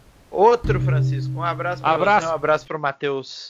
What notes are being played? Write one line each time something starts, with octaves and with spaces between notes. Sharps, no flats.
C3 D#4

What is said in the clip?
Outro, Francisco. Um abraço para Abraço. você, um abraço para o Matheus.